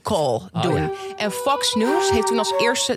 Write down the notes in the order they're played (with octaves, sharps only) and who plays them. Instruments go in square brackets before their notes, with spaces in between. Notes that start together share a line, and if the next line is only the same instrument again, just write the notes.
[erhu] G4
B4
[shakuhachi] G4 [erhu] A#5
[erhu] A#5
[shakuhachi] C#5